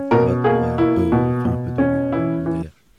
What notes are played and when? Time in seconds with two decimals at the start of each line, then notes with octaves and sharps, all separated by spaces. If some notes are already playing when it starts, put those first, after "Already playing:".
Already playing: C#4
0.11 B2 A#4
0.44 A#3 G#4
0.78 A#3 E4
1.12 B2
1.45 B2
1.78 C#4
2.12 E3 E4
2.46 E3